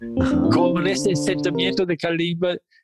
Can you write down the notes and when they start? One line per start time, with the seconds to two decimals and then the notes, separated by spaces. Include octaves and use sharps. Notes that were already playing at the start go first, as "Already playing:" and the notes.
Already playing: A#2
0.17 C4
0.31 A2 D4
0.45 E4
0.51 C3
0.59 C5
0.73 E3
0.80 D3
0.89 C3
0.98 D3
1.13 D3
1.34 D3
1.54 C3 A#4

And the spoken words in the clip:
Ajá. con ese sentimiento de Kalimba,